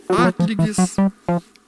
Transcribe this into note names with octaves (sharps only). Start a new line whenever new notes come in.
F#3
F3
F#3
F3
E3
F#3
G3
F3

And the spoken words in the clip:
atlygis